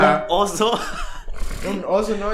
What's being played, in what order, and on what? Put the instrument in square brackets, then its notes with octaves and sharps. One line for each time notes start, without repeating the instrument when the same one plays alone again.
[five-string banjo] D5 D#5 F#5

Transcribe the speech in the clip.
oso, un oso, ¿no?